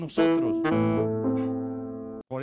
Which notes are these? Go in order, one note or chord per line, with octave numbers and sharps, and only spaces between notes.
E3 E4
E4
D#3
A2 E3
A3
C4